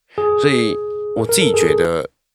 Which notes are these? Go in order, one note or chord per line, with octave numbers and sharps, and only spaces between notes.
G#4
A#4
A#4
A4
G#4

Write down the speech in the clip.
所以我自己觉得